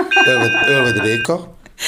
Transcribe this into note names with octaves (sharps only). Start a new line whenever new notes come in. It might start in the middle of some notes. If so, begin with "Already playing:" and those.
G6 D#7 F7